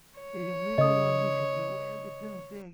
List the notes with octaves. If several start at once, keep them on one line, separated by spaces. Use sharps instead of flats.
C#5
C#3 D#5 D#6